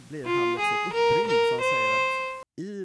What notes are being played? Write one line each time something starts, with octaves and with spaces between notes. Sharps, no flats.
F4
G#4
A#4
A#4
C5